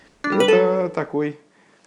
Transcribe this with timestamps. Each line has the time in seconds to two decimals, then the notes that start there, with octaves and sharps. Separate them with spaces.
0.24 D4
0.32 G3
0.40 B4
0.48 A4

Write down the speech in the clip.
Это такой э,